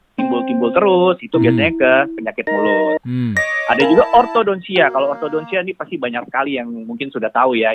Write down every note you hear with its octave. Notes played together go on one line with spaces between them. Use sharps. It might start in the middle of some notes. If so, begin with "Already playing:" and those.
C4
E4
D#4 A#4 A#5
C#5 D#5 D6 A#6
E4 A#4 F5 G#5 A5
A#3 F#4